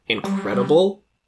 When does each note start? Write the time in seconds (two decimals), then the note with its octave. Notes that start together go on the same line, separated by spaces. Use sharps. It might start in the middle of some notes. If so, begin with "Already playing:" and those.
0.24 G3